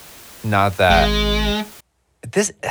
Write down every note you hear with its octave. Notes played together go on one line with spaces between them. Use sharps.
G#1 G#3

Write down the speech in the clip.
not that this